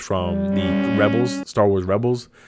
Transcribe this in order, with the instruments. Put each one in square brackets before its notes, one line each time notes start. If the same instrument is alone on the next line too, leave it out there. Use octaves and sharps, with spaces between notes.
[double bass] G3
[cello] C#4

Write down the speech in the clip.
from the Rebels, Star Wars Rebels